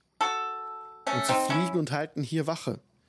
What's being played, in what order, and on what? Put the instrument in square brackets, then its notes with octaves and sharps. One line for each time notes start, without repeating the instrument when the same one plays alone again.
[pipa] F#4 A4
A3 C#4
C4 D#4
C#4 E4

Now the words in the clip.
Und sie fliegen und halten hier Wache.